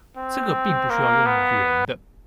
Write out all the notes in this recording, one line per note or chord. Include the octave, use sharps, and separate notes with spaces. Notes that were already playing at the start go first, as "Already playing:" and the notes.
C4
A#3
B3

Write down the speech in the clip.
这个并不需要用圆的，